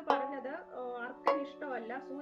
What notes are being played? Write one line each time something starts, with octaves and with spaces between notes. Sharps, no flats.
C#4
C#5